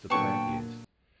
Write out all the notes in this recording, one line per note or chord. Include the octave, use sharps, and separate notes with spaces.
A#2 D3 F#3 A#3 B3 G5 A5 C#6